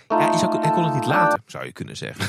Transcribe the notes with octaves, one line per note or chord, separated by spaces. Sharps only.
A3 D#4 F4
A4
D4 G5